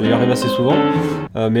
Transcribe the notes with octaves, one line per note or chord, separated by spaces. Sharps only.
G#3 C4 D#4
C5
D3 C#4 A4
E2 D#3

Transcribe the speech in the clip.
lui arrive assez souvent, mais